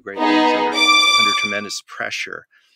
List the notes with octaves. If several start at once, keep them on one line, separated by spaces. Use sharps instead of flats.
B3 D#4 G#4
D6